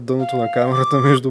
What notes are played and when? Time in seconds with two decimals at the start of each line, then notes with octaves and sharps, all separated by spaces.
0.19 F5
0.70 D6